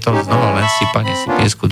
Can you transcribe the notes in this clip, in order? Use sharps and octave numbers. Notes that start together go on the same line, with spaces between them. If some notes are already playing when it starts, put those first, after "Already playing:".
C#4 D#4 G4
E3 G#3 C#4
E5 A5 B5 C#6 E6
C4 B5
A#3 B3 C#4 D4 F4